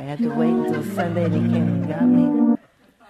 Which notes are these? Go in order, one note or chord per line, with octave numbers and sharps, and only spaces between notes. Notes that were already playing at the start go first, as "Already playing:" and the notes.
A#3
F#4
D#4
A2
G3
A2
F3
A#3
F3
A2
D4
B3
D4
A#3